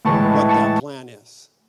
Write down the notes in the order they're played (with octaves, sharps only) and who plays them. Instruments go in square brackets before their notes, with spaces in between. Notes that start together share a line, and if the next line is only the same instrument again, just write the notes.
[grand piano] A2 E3 G#3 [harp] A5 C#6
[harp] A5 C#6